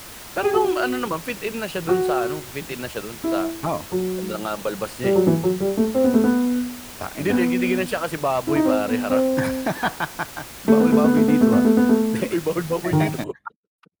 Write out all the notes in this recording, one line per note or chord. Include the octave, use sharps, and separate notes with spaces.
G4
F#4
F#4
E4
F#3
G3
F#3
E3
F#3
G3
A3
C4
B3
A3
B3
B3
E4
D#4
C4
B3
C4
A3
B3
A3
B3
A3
B3
A3
B3
A3
B3
A3
D#3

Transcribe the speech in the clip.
Pero nung ano naman, fit in na siya dun sa ano, fit in na siya dun sa Oh, ganda nga ang balbas niya eh. Tain Hindi, na. tigitigin na siya kasi baboy, pare, harap. Bawal baboy dito ah. Ay, bawal baboy dito.